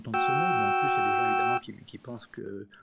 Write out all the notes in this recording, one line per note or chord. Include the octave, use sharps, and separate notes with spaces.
F#4 G5 E6